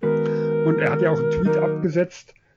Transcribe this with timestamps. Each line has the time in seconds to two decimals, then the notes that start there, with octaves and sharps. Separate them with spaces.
0.02 D#3 G#3 B3 F#4 A#4 B4
1.45 D#3 F#3 A#3 D#4 A#4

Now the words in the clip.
Und er hat ja auch einen Tweet abgesetzt,